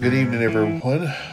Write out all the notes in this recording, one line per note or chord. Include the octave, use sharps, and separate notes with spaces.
G#2
E3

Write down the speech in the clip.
Good evening, everyone.